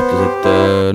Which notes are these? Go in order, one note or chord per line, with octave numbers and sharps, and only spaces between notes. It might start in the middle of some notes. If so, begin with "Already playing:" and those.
Already playing: B3 C5
G4
E4 C5